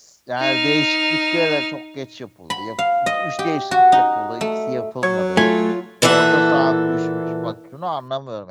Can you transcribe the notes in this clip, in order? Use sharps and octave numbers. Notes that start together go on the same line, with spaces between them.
D#4 F6
B5
F5
D#5
G4
F#4
D#4
A3
F#3 C#5
A3 F4 C#5 G#5
A#2 E3 A4 E5 F#5